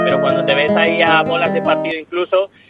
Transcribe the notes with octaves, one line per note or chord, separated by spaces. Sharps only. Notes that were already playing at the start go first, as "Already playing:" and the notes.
Already playing: F3 A3 D#5
C#3
E3
B3
G#3
E3
D#3
C4
G3
D#4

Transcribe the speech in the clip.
Pero cuando te ves ahí a bolas de partido incluso,